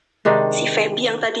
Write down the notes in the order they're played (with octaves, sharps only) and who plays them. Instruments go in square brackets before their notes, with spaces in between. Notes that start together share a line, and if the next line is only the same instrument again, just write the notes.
[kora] C3 D#3 G#3 D4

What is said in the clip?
si Feby yang tadi